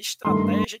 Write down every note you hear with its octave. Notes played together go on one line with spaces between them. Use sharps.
G2 D#3 A3 C6